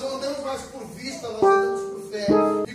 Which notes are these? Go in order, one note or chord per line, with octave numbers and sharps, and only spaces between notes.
G4
G#3 D#4 G#4 A4